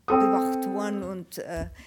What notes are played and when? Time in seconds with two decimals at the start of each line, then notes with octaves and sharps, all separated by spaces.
0.08 C4 A4 D#6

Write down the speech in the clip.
bewacht worden. Und, äh,